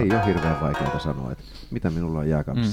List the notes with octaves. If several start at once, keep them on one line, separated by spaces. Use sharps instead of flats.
C#3 F3 B3 G#4
A#4
G#4
B2 A#3
D#3 F#3 A#3 A#4
B4